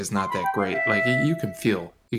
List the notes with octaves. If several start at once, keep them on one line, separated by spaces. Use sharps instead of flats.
C6
B5
G5
F5
E5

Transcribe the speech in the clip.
is not that great. Like you- can feel you